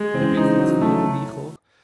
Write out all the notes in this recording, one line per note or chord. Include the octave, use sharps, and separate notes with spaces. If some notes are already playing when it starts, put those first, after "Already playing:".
Already playing: G#3
C#3 E3 C4
D#4
F#3
A3